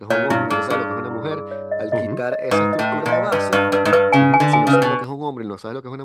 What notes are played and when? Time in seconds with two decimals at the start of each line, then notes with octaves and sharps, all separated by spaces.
0.10 A#2 C#5
0.30 G2 E4
0.50 G2 G#4
0.70 G2 G#4
0.91 G#4
1.11 E4
1.31 G#4
1.51 C#5
1.71 D#5
1.92 D#5
2.12 G4
2.32 D#5
2.51 G#2 B4
2.73 D#5
2.79 A2
2.92 G4
3.06 A#2
3.12 D#5
3.32 G2 B4
3.53 G2 B4
3.72 G2 B4
3.85 G#2
3.93 G2 B4
4.12 C#3 G#5
4.34 G#5
4.40 D3
4.53 G#5
4.67 C#3
4.73 B4
4.82 B2